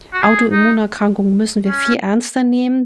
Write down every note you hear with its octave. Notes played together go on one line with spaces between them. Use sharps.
F#4
G#4
D#4
C#4